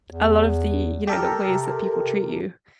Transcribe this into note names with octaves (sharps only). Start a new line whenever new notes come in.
E2
G4 A4 A#4
C3